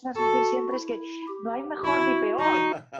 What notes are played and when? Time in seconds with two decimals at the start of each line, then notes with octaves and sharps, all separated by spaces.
0.16 F#4 A4
0.72 E4
1.27 G4
1.84 E4 F#4
2.40 D#4 F#4